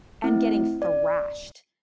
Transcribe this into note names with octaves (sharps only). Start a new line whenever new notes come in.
A3 C4 E4
D5